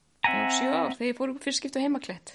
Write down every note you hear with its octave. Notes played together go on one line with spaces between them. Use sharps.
C4 E5 F#5 G#5 A#5